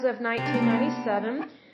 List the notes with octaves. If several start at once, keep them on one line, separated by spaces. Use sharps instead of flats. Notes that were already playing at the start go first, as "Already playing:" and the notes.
C3
D4
A#3
C3
B3